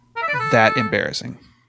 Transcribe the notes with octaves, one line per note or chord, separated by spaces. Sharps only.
A#4
E5
D5
B4
A4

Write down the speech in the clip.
that embarrassing.